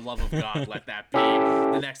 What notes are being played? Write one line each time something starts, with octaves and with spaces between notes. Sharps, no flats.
C#4 E4 G4 A4 E5